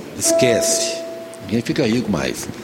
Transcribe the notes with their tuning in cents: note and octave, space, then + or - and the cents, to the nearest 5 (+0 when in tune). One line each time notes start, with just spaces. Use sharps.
E4 +10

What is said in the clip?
Esquece. Ninguém fica rico mais.